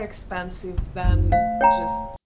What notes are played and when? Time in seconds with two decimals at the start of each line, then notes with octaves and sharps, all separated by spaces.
0.78 C3
1.04 F#1 D#2
1.32 A3 C5 F5
1.61 C#5 G5 A#5